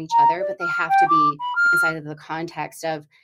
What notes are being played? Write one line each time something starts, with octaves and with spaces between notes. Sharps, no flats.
A#5
D5
F6
G5
D6
B5
F6